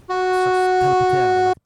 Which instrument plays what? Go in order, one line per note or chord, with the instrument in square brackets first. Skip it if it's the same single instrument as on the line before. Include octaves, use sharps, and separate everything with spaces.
[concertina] F#4